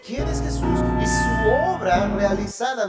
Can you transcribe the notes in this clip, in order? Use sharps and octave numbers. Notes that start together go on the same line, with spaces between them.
A#1 C#3 G#4
F2 B2 A5 A#5
G1 G#3